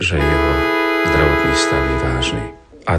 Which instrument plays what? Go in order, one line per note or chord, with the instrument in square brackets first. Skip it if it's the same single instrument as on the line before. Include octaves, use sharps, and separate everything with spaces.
[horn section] E4 G#4 A4 B4